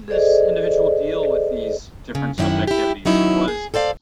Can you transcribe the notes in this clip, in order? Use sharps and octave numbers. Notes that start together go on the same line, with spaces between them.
G#4 A4 C5 D5 D#5
C#3
F#2 D#3 C#4 E4 G4 F#5
E4 G4
D#3 F#3 C#4 D#4 E4
G#4
A4 C5 D5 F5